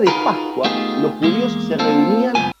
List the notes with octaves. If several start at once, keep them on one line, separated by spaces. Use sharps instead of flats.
D#4 F4 F#4 G#4 A#4 B4
A3 B3 D#4 F4 G4 G#4
E2 G#3 A#3
A#3 C4 F4 A4
C#2 F#2 E3 B3 F4 G#5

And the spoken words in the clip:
de Pascua, los judíos se reunían